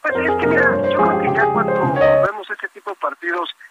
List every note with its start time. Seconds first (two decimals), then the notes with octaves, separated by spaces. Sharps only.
0.09 C5
0.14 F2 A#4
0.28 G#4
0.42 C3 F3 A#3 A#4
0.57 C5
0.70 G2 C#5
0.84 C5
0.98 F3 G#3 C#4 G#4
1.13 G4
1.27 C#3 G4
1.41 G#4
1.54 F3 G#3
1.68 C5
1.83 C#3
1.96 C#5
2.01 D#5